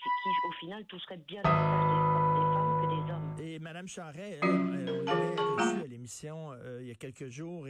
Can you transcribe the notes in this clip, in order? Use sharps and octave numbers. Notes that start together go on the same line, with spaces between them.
B5
G#1 B4 E5 D#6
F3 F#3 C#4 F4 F#4 D5
A#4
E3 F4 G#4 F5 A5
G#4 A5 C#6
G3 A3 A#3 F4 F5 A#5